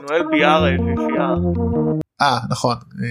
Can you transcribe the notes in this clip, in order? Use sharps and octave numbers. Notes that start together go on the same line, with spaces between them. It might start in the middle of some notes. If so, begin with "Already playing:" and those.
D#4
F3
F2
A#3
D#4
F3
F2
A#3
D#3